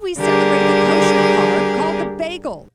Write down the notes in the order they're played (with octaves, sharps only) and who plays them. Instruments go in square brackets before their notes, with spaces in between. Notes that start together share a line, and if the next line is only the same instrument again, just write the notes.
[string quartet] D3 G3 G4 G#4 A#4